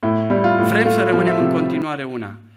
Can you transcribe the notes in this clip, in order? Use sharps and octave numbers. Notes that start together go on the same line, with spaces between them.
A2 E4
G3 E4
F4
A2
A3 F4
F3
E5
C3